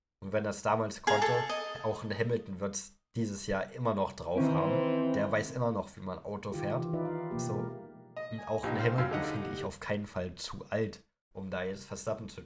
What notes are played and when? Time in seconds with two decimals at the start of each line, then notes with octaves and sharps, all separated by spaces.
1.07 G#4 F5 A#5
1.22 A4
1.49 D#5
4.35 D#3 E3 C4 C#4 C5 D7
6.52 D#3 F4 G4
6.77 E3
6.93 D#4 F4 B4 D5 E5
7.05 F5
7.31 B2 F3 A#3 G4
7.53 G#3 A#4
8.16 D#5
8.38 G#5
8.63 A#1 D#4 G4
8.79 C5 F5
8.98 F#2 F5 E6
9.11 D3 D#4 F#5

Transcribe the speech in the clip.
Und wenn es damals konnte, auch ein Hamilton wird es dieses Jahr immer noch drauf haben. Der weiß immer noch, wie man Auto fährt. So, auch ein Hamilton finde ich auf keinen Fall zu alt, um da jetzt Verstappen zu